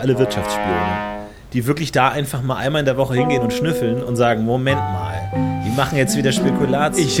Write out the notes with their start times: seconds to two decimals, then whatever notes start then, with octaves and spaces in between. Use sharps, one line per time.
0.12 G#2 G#3
3.17 B3
4.69 G2 A4 F#5 D6
5.04 G5
5.33 D#3 C4
6.04 G3 A3
6.36 F#3 G3 B3 D4 F4 F#4
6.87 B3 G4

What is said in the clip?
alle Wirtschaftsspione. Die wirklich da einfach mal einmal in der Woche hingehen und schnüffeln und sagen: Moment mal, die machen jetzt wieder Spekulatius. Ich